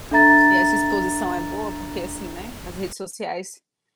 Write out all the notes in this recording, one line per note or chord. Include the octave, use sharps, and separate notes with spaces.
D4 A4 E5 A#5 A6